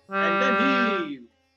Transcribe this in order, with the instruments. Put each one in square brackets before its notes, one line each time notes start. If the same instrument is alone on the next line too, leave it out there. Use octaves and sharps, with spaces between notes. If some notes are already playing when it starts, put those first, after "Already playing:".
[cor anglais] G3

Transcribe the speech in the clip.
and then he